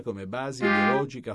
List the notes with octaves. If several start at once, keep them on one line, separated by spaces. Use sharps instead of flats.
G#3 F4 G4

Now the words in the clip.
come base ideologica